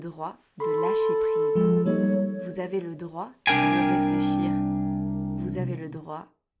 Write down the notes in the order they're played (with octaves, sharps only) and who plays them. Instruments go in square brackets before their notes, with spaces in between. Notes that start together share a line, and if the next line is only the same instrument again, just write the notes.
[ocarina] A4 [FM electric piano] B5 C6
[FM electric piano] F3 G#3
[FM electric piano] G3 A#3 D#4 [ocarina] C#5
[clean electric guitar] C2 D4 A#4 G5 G#5